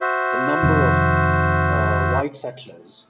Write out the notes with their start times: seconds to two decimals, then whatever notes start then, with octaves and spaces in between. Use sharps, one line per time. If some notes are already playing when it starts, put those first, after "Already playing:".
0.01 F#4 C5 E5
0.63 F2 C3 D#3